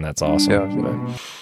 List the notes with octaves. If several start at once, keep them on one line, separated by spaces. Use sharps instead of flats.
G3 D4
B2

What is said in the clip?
that's awesome yeah, but,